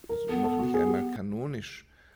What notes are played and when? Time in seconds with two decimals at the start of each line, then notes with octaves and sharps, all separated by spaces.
0.09 A#4
0.29 B3 A4
0.44 A4
0.59 F#4
0.74 G#4
0.88 G4